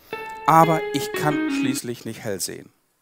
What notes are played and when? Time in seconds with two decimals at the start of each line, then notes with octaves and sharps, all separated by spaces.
0.13 A4
0.63 G#4
1.14 F#4
1.31 D#4
1.48 C#4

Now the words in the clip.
aber ich kann schließlich nicht hell sehen.